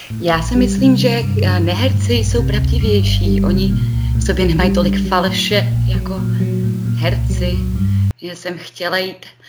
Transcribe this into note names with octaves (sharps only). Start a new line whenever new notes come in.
A2
A#1
G3
C3
D3
G2
D3
G2
A2
A#1
C3
D2
G2
G1
G3
C3
A#2
C2
A2
A#1
G3
D3
F#3
A2
A#2
A#1
F#3
A#2
F#3
A2
A#2
C2
F#3
F#2
G2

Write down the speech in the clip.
já si myslím, že neherci jsou pravdivější. Oni v sobě nemají tolik falše jako herci. Já jsem chtěla jít